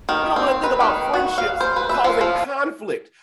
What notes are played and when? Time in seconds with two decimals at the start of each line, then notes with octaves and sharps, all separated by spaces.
0.09 D#3
0.36 C4
0.64 B4
0.80 D#3
1.14 F#4
1.38 F5
1.61 C5
1.76 B4
1.89 E5
2.04 F3
2.21 F3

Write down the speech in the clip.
We don't want to think about friendships causing conflict.